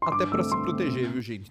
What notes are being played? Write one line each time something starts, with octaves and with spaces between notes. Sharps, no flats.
C6
G2 D6
D3 A3 C4 E6
G2 C6
D3 A3 C4
C3